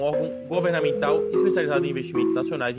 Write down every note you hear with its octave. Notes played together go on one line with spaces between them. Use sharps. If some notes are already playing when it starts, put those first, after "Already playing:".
B3 C5 D5
E3 A#4 C5
C5
A4 B4
G#3
G#4 A#4
C4 F#4 G#4
E3 F4 G4
A3 E4 F#4